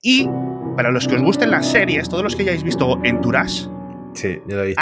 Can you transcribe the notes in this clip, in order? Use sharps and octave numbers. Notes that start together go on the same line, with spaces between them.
C2 C3 E3 F#4
C2 C3 E3
C2 C3 E3 D4
C#4
C#4
D4
C2 C3 E3 E4
D#4
E2 B2 F#3
E2 B2 F#3
E2 B2 F#3 C#4
D4
E2 B2 F#3 C#4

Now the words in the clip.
y para los que os gusten las series, todos los que hayáis visto en Turás, sí, ya lo he visto.